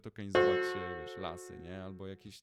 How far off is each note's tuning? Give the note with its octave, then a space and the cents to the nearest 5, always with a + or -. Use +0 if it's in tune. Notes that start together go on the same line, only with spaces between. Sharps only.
F#4 -25 A4 +0 C5 +15